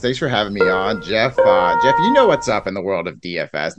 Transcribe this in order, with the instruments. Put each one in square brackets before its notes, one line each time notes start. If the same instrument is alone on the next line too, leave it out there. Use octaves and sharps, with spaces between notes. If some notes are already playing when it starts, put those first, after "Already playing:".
[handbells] A#4
[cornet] A#4 [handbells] C5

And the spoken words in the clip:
Thanks for having me on, Jeff. Uh, Jeff, you know what's up in the world of DFS.